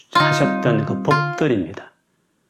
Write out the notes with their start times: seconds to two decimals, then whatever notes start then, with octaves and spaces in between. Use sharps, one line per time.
0.15 D3 D#4 F4
0.43 G3 C4
0.65 D3
0.88 G3 C4
1.11 D3 F4